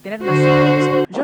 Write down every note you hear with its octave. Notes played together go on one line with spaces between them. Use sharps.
D3 F#4 C5